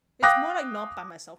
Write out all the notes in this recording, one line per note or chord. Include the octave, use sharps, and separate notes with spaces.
F5 G5 D6 D#6 F#6 A#6